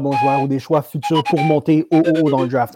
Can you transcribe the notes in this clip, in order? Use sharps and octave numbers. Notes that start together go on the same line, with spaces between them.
G#5
G#5
B5
G#5
G5
G5
C5
B4
G#4
F4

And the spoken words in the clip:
bons joueurs ou des choix futurs pour monter au haut, haut dans le draft.